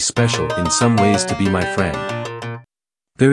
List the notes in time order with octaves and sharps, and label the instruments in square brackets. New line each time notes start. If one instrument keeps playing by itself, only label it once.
[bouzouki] A#2
A#2
D#4
D#4
A#2
A#3
F#3
A#3
G3
G3
G3
D4
A#2
A#2
A#2